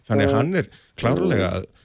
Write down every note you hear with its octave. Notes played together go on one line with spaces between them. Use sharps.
C#3
F2